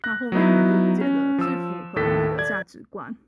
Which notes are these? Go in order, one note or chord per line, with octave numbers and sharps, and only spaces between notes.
F#6 A#6
F#3 B3 D#4 E4
C#4
F3 E6
D#2 A2 A4 B6
D5 G#6